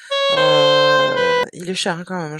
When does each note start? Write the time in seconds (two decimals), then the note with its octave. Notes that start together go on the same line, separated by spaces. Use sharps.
0.11 C#5
0.37 C5
1.16 B4